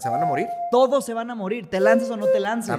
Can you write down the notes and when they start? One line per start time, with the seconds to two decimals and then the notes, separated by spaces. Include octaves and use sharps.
0.03 G5
0.11 F5
1.80 C5
2.22 C5